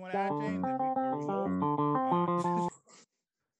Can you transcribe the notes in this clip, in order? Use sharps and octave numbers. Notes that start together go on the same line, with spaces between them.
G3
D3
F#2
C4
C4
C4
D3
G3
F#2
D3
D3
C4
F3
F3
F3